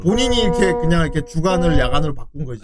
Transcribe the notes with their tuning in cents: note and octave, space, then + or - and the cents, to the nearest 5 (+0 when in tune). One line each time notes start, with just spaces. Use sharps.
B3 -45
B3 +40